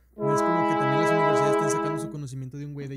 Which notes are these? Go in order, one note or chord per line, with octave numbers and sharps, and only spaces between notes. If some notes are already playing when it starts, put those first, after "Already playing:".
G#3 E4